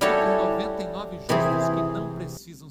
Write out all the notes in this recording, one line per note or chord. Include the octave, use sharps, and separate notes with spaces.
G3 C#4 E4 F#4 A4 C#5
C3 E3 C4 G#4